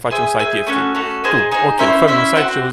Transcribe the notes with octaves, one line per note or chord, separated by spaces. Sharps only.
G#4 C5 E5 G#5
G#4 C5 E5 G#5
A3 C#4 F#4 A4
A3 C#4 F#4 A4
D#4 G#4 C5
D#4 G#4 C5
C#4 E4 C5 E5
C#4 E4 C5 E5
C4 F#4 C5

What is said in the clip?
face un site ieftin? Tu, ok, fă un site și eu îți